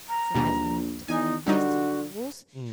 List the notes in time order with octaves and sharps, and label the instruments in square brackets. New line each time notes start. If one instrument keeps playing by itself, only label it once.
[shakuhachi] A#5
[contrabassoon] A#1 [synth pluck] D#2 B2 G3
[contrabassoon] E2 [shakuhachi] D#4 [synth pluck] G#5
[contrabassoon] D3 [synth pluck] F#3 G3 D#4 [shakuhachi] F#4